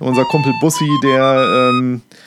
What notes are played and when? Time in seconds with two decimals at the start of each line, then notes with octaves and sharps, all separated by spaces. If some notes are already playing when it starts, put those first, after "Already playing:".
0.12 A5
0.21 A#5
0.30 A5
0.74 B5
0.89 C6
1.05 C6
1.20 D6
1.35 D#6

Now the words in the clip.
Unser Kumpel Bussi, der ähm,